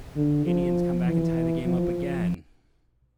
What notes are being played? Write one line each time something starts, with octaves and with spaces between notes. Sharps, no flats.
D3
F3
E3
F3